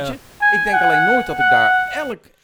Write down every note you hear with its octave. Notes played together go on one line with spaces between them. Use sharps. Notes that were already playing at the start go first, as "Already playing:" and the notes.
G#5
F#5
F#5